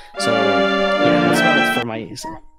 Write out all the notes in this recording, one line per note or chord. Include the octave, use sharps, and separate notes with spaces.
G3 C#4 D5 F5
D3 F3 A#3 D4
E5 G5